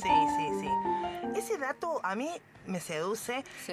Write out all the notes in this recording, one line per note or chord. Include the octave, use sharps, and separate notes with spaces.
A#5
D4 A5
A5
G3
A#5
F4 A5
F5
A#3 G5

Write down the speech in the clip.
Sí, sí, sí. Ese dato a mí me seduce, Sí.